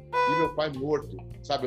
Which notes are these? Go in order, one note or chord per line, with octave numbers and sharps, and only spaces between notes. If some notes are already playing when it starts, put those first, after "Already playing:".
B4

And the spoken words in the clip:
e meu pai morto, sabe?